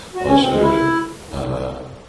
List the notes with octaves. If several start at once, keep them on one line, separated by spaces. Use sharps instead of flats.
F#4
C#4
C4
G#3
E4